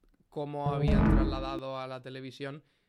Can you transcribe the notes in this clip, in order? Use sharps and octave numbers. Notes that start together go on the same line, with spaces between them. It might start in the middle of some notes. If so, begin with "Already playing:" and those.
D3
F1 D#2 G#3
D#4 E4